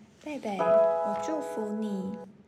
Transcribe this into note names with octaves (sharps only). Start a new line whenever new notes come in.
G#4 B4 E5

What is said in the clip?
贝贝，我祝福你，